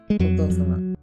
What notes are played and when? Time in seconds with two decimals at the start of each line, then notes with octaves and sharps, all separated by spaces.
0.10 G#3
0.19 F2 F#3
0.50 F2